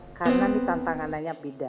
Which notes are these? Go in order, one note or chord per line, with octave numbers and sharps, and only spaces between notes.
B3 C4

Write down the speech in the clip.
karena ini tantangannya beda.